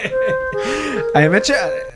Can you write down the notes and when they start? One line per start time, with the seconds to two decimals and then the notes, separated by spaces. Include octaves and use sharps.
0.10 C5
0.53 G#4
0.94 A#4
1.13 A#4
1.23 C5
1.47 D#5
1.52 C5